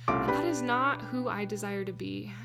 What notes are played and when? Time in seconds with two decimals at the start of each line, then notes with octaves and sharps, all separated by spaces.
0.08 C2 A3 C#4 F4 D6 D7
0.27 D4 G4 B4 B5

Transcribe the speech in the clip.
And that is not who I desire to be.